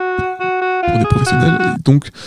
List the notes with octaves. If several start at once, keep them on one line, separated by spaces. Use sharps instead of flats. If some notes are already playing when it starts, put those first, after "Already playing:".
Already playing: F#4
F#4
F#4
F4
G#4
F#4
F#4
F#4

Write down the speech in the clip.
pour des professionnels et donc